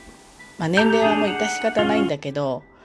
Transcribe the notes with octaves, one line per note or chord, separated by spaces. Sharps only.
A3 G4 A5 A#5 G6
D4 D#4 G#4
F#5
C#4 F4